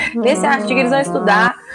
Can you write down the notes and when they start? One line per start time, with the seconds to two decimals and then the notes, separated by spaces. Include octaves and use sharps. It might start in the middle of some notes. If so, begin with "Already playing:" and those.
0.13 A#3
0.22 G#3
0.34 F#3
0.46 A#3
0.57 G#3
0.69 F#3
0.81 F3
0.93 D#3
1.04 F3
1.17 F#3